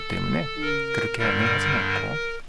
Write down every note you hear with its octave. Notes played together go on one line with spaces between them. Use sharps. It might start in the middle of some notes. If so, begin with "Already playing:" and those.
Already playing: A4
A#4
G2 D3 G3 A#4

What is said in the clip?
때문에 음. 그렇게는 하지는 않고